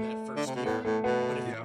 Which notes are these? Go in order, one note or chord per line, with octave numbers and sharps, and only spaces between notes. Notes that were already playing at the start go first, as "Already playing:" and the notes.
Already playing: A3
D3
C3
B2
A2 B3
A2 A3
B2 B3